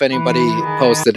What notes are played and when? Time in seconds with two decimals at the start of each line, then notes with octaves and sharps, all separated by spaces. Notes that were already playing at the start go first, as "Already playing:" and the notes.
0.12 E3 B4
0.38 B4
0.64 D#3 G#4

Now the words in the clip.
anybody posted